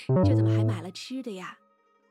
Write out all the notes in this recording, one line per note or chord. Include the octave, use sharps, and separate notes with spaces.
C3
F#3
G2
A2